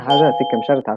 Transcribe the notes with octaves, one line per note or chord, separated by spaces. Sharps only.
B4 F5 G#5 G7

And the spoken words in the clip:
حاجات هيك مشارتها